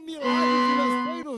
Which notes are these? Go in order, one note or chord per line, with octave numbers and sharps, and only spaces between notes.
B3 B4 B5 C6